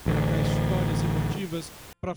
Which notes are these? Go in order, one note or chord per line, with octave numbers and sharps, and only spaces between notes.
A1 D2